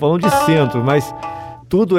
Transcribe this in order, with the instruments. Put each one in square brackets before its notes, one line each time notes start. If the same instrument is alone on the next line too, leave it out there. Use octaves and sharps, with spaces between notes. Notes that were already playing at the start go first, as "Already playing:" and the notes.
[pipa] B2 D4
C#4
D4
B2
E3
E3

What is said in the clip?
falando de centro, mas tudo